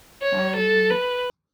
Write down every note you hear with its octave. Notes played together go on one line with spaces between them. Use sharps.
C#5
A4
B4